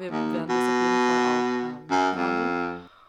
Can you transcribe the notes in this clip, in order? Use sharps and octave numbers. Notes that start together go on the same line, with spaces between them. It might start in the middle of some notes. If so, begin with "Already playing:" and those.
D#2
B2
F#2
F2